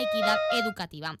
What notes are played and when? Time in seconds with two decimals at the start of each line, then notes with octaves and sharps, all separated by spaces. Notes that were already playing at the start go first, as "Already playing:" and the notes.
Already playing: D#5
0.23 F5
0.34 D#5
0.50 F5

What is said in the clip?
equidad educativa.